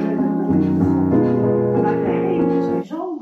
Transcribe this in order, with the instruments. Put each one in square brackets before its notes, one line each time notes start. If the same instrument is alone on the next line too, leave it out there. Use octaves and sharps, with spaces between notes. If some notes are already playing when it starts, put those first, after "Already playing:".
Already playing: [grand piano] F3 G#3 C#4 G#4
F3 G#3 C#4 G#4
F#2 D#3 F#3
F#2 D#3 F#3
B2 G#3 B3 F4 G#4
B2 G#3 B3 F4 G#4
F3 A#3 C#4 G#4
F3 A#3 C#4 G#4
F3 A#3 C#4
F3